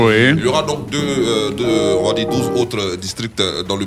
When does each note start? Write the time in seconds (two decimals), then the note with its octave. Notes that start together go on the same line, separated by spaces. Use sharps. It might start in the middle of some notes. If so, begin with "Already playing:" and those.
Already playing: G#2 D#3 A#3 D#4 G#4
0.33 G2 D#3 G3
0.98 C#3 F3 G#3 C#4
1.63 D#3 A#3 F4 A#4 D#5
2.28 G2 D#3 A#3 C#4 G4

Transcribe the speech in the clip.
oui. Il y aura donc deux, euh, deux, on va dire 12 autres districts dans le